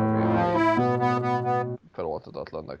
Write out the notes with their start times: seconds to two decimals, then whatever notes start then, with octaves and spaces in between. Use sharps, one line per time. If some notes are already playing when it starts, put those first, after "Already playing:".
Already playing: A2
0.11 F2
0.33 F3
0.55 E4
0.77 B2 B3
0.99 B3
1.22 B3
1.44 B3